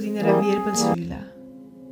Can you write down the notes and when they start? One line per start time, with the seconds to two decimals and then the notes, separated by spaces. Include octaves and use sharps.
0.20 E3 G3 A#3 G#4
0.74 E3 G3 A#3